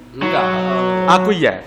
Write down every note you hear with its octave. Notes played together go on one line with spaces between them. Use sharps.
F#3